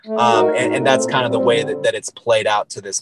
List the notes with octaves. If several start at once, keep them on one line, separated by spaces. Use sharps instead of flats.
A3
D#4 F#4 A#4
A2
A3 C4
A#2
G3 C4
D3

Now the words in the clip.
Um, and, and that's kind of the way that, that it's played out to this